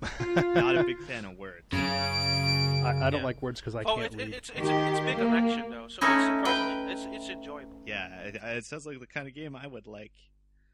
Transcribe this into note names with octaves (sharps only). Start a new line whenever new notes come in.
F4
F#2 C#3 D7
D#3 G4
A#3
A3 C#4 D#4 E4
B4 G5